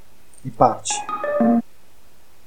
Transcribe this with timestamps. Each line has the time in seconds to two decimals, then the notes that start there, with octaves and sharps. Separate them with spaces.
0.90 G#5
1.09 D#6
1.24 D5
1.40 A#3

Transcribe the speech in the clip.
e parte.